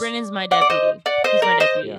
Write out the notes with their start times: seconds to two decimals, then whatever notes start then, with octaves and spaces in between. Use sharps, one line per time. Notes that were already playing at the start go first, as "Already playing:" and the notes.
Already playing: D5
0.51 D5 F#5
0.61 D5
0.70 C5 D#5
1.06 D5 F#5
1.24 C5 D#5
1.42 A#4 D5
1.60 C5 D#5